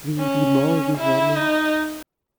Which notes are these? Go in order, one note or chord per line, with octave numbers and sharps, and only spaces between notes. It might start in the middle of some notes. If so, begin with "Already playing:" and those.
C#4
E4
D#4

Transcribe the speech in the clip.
wie die Morgensonne.